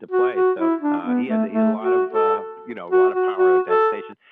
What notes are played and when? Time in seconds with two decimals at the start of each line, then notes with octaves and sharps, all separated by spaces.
0.11 F#4
0.35 F#4
0.59 E4
0.81 D4
1.05 B3
1.28 A3
1.51 A3
1.82 F#4
2.13 A4
2.90 F#4
3.14 F#4
3.37 F#4
3.68 A4